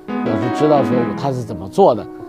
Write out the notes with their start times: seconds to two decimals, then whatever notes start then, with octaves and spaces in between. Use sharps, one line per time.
0.08 G#3 B3
0.26 C#4 E4
0.42 D#4 F#4
0.53 F#4
0.59 C#4 E4
0.76 G#3 B3
0.92 E3 G#3